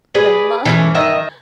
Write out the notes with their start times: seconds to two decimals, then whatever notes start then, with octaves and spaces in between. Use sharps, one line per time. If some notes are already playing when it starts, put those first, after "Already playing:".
0.14 G#4 B4 D5
0.65 E3 A3 C#4
0.95 D#3 D#5 E5